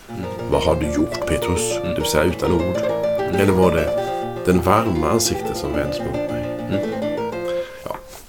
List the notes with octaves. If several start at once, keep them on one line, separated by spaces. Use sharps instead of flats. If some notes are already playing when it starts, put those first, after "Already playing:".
A#2
F3 A#4
A#2 A#4
F3 A#4
A#2 C5
F3 D5
A#2
F3 E5
D5
A#2
F3 A#4
A#2 A4
F3 D5
A#2
E3 A#4
A2
E3
A2 A#4
E3 C5
A2 D5
C5
E3 A#4
A2 D5
E3 G4
A2 G4
A4
E3 A#4
A2 D5
F3 E5
D5
A#2
G4
F3
A#2
F3
A#2
F3
C4
A#2 E4
E3 F4
A2
E3 F4
G4
A2
A4
F3 F4
E4
A#2 D4
F3 D4
A#2 C4
F3 D4
A#2 D4
F3
A#2
E3 D4
A3
A2 C4
E3 D4
A2 A#4
F3 C5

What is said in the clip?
Mm. Vad har du gjort Petrus? Mm. Det vill säga utan ord. Mm. Eller var det den varma ansiktet som vänds mot mig? Mm. Ja,